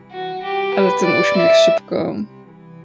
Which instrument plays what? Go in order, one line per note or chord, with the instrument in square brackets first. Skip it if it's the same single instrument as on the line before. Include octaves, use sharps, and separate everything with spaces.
[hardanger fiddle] F#4
G4
B4
D5
E5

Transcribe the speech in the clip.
ale ten uśmiech szybko